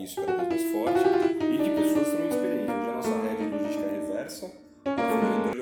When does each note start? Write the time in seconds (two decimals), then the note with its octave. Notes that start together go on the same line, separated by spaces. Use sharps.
0.17 G4
0.28 F#4
0.39 F4
0.50 E4
0.87 F4
0.95 F#4
1.04 G4
1.13 F4
1.22 E4
1.40 D#4
1.59 D4
1.77 D#4
1.95 D4
2.31 B3
2.68 A#3
3.04 A3
3.40 D#4
3.52 D4
3.65 D#4
3.77 D4
4.86 C#4
4.98 A#3
5.10 A3
5.22 G#3